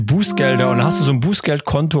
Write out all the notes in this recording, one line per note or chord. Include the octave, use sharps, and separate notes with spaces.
G3 F4